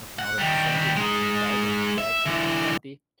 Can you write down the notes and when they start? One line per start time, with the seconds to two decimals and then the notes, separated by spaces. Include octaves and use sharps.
0.19 F#5
0.38 D#3 G3
0.96 G#3 D#4
1.98 E5
2.26 D3 E3